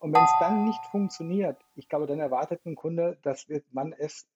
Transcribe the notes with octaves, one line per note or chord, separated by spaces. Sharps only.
F#5 A5 D#6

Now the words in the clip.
Und wenn es dann nicht funktioniert, ich glaube, dann erwartet ein Kunde, dass man es